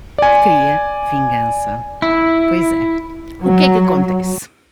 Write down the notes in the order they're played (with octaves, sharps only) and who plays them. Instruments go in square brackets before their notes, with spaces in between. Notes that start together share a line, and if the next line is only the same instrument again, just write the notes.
[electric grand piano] D5 G#5
[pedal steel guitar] E4
[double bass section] F#3